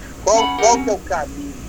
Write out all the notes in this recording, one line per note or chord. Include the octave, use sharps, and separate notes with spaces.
C#4 F#5 B5
G4 A#4 F#5
C4 C#4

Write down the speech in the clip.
Qual, qual que é o caminho?